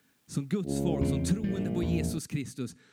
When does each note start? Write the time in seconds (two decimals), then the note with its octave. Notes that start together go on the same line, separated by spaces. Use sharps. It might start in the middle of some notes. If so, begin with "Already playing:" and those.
0.65 C#2
1.01 E2 A#3 C4
1.43 A#1 G2 G3
1.82 E2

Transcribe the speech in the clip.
som Guds folk, som troende på Jesus Kristus,